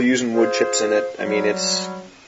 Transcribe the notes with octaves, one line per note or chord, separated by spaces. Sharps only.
F4 G#4 C5
F#3 G3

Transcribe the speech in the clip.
using wood chips in it. I mean, it's